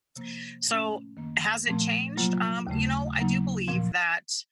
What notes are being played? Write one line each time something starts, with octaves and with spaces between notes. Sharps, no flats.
C3 F3 A#3
A2 A3 C#4
F#2 D#3 A#3
A#2 F3 A3 C4
C3 F#3 A#3 F4
D#2 C#3 A3
C#3 F#3 A#3 D#4
A#2 F3 C4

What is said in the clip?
So, has it changed? Um, you know, I do believe that